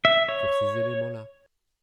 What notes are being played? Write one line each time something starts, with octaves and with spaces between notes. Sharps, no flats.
E5
C#5